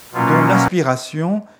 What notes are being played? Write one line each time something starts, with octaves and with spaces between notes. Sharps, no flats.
B2 F#3 A#3 C#4 F4